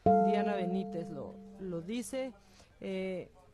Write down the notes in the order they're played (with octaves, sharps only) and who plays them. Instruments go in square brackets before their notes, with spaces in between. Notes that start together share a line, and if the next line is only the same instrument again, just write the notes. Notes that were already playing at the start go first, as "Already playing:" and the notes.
[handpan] G3 A4 F5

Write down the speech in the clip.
Diana Benítez lo, lo dice. Eh,